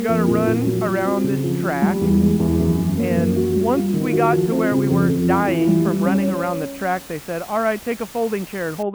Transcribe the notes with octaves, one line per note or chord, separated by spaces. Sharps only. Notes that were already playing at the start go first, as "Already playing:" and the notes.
Already playing: A#3
F2
A#2
A#2
F#3
F#3
C4
C#3
F3
F3
G3
E2
G#3
E2
F#2
F#2
A#3
F#2
F#4
G3
F4
D#3
F#4
F3
C4
C#3
F2
F2
F4
E3
G3
G3
C#4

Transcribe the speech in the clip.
got to run around this track and once we got to where we weren't dying from running around the track, they said, All right, take a folding chair and hold